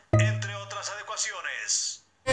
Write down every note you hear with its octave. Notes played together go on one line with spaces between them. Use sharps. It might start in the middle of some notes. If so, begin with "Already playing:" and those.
A2 D#5 B6